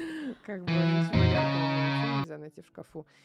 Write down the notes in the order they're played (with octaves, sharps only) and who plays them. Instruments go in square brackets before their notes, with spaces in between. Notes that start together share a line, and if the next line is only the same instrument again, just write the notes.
[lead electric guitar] E3
[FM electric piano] F2 A#2 E3 [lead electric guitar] D#4 C5
[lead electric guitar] C#3 [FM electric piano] D#5 A#5